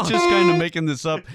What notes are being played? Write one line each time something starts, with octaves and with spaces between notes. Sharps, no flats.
F4